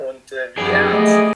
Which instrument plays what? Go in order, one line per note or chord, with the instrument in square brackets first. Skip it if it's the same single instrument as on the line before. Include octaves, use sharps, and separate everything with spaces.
[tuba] F#2 [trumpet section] G3 B3 G4 [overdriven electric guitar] G#4 D5
[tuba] A3 [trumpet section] D#5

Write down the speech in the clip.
und äh, wie ernst.